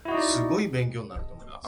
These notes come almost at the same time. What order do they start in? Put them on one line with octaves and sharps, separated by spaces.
E4 F#4 D#5 D#4 D5